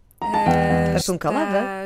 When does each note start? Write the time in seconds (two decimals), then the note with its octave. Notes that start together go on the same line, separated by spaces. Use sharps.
0.22 A#5
0.34 A5
0.46 E2 G5
0.69 E2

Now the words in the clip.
Uh, estás tão calada?